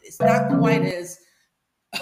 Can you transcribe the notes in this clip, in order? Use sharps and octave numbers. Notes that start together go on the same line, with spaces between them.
C#3 G3 A3 B4 E5 F5
D3 E3 F3 B3 C#4
A#4